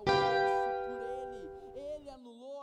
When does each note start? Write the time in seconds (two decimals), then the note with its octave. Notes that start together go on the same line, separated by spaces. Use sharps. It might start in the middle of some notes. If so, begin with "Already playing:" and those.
0.07 G4 B4 F5 G5